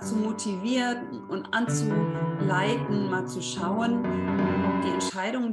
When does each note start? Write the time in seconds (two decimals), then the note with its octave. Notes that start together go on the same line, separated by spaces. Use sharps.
0.01 G2
1.67 D3
1.91 E3
2.15 E3
2.39 D3
2.62 C#3
2.76 C#3
2.85 B2
3.57 G2
3.81 G2
4.04 F#2
4.28 G2
4.39 F#2
4.50 G2